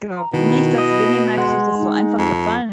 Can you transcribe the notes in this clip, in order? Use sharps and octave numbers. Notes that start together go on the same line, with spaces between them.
A#5
B2 D#3 E4
D#5
G#3 F#5 C6
D#4
F2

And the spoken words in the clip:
glaube nicht, dass Winnie Mac sich das so einfach gefallen